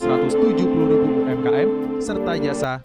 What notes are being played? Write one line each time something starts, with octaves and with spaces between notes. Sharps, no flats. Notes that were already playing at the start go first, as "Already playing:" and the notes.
Already playing: D3 A3 C4 F4
A4
A4
D3 G3 A#3 D4